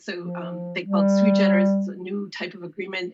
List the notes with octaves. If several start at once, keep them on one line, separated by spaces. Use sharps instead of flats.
F3
G3